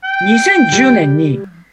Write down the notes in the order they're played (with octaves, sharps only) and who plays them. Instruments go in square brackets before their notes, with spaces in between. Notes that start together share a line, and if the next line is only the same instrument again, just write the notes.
[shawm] G5
[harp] G3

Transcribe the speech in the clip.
2010年に、うん